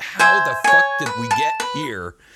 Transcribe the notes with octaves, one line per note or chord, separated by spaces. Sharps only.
C5 E5 G#5
C#5 G#5
B4
A5
B4